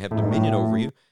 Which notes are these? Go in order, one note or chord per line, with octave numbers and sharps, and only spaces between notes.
A2
G#2
G2
A2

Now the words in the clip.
have dominion over you,